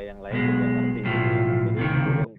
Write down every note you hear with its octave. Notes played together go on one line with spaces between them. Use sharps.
B1 B2 G#3
B1 A2 F3
C#2 C3 D#3